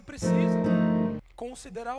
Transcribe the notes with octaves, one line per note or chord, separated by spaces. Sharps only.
D3 F3 A3 D#4 A#4
G2 F3 G3 A3 D#4 A#4